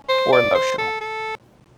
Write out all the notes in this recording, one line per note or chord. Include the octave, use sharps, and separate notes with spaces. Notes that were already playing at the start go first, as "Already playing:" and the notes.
C5
D5
C5
A4
A4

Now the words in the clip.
or emotional,